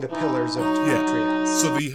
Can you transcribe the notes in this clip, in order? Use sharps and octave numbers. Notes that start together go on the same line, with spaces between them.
E3 D#4
F#3 D#4
F#3